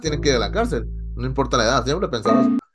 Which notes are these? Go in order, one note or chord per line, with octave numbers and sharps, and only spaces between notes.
A1
A3 B3 C#4 A4 E5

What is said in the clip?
tiene que ir a la cárcel. No importa la edad, siempre he pensado eso.